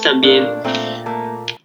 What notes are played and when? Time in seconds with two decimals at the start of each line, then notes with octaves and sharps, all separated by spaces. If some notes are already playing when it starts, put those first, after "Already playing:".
Already playing: A3
0.23 A#2 A#3 D4
0.64 A#2 A3 C4
1.06 A3 A#3